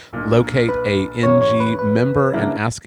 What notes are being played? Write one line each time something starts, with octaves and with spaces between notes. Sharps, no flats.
B1 A#2 A#3 D4 A#4
B4
F#2 E3 G3 A#3 C#5
C#5
B4
B4
C#3 F#3 A#3 D4 E4 F#4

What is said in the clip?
locate a ng member and ask